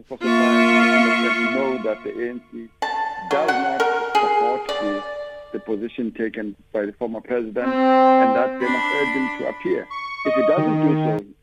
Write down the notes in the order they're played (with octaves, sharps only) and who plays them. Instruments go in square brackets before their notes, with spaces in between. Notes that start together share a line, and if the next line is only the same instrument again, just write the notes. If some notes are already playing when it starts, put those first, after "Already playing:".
[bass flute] A#3 [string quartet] F4 E5 C#6
[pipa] A5
F#3
F#5
A#4
G#4
D5
[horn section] C4
[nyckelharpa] D4 B5
[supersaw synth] C#6
D#5
D#3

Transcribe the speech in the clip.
for society to understand, to know that the ANC does not support the, the position taken by the former president and that they must urge him to appear. If he doesn't do so,